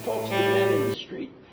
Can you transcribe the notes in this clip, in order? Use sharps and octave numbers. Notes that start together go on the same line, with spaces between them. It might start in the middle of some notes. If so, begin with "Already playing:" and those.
Already playing: A2
G3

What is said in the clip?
talks to men in the street.